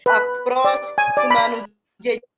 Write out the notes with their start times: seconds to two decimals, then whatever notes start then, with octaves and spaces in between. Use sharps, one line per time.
0.06 B4
0.65 D5
0.98 G#5
1.17 D5
1.30 B5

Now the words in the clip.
A próxima, no dia